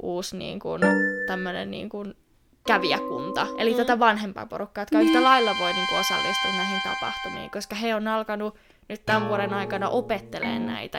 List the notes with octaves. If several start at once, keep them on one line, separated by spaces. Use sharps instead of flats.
G3 D4 A#4 B4 A6
C4 D#4 B4 C#5 C6
G5 C6
A#2 A3 G#4 D5 G#5
G#2 A#3